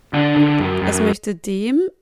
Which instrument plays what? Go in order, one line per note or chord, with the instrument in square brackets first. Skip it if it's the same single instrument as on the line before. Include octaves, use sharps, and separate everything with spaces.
[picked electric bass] D3 D4
D3
F#2
F#2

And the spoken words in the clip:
Es möchte dem,